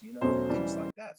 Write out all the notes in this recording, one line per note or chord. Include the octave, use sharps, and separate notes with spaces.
E2 B2 F#3 A3 C#4 C5
C#3 E3 G3